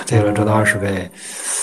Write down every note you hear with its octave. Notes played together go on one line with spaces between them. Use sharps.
G#2
G#2
G#2
G#3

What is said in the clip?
这一轮赚到二十倍，